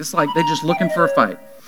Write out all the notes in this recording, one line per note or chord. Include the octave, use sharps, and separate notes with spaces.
A#5
B5
A#5
G5
E5
D#5
C#5